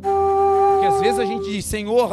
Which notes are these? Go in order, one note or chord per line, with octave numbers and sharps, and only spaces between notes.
G4 G5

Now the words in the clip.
Porque às vezes a gente diz, Senhor,